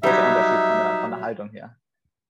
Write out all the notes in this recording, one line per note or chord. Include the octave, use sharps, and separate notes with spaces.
F#3 G3 D#4 E5